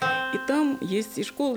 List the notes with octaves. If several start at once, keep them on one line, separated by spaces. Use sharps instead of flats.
C4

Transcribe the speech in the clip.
И там есть и школа